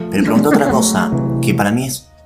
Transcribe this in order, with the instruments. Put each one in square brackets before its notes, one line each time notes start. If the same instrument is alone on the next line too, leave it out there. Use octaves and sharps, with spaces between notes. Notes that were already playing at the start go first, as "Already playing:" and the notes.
Already playing: [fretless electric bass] F3 [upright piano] A3
[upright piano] G#3 [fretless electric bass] D4
[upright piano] F#3 [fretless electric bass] A3
[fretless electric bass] C3 [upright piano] E3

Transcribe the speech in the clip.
Pero preguntó otra cosa que para mí es